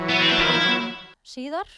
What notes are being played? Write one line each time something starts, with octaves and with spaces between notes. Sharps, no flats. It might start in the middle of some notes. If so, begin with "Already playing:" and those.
Already playing: E3 F#3
B3
C4
D4
D#3 F3 E4
F3
F#3